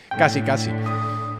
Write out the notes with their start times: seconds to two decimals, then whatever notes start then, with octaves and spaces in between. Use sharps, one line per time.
0.11 A2 D3 G5
0.86 D#6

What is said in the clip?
Casi, casi.